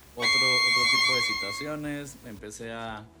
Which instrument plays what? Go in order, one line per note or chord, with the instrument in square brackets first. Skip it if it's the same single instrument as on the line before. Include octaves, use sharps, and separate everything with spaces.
[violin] C#6 C7